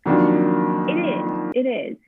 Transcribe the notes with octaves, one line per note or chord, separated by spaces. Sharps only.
F2 D#3 F#3 A#3 D4